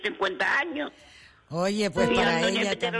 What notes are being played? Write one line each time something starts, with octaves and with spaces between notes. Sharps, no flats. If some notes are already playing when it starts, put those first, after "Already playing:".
A#3 B4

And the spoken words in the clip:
50 años. Oye, pues y para Antonia ella Pitera